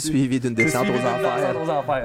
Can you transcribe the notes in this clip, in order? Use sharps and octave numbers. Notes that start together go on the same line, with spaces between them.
G4 D#5 C7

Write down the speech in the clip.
c'est suivi d'une C'est descente suivi aux d'une enfers. descente aux enfers.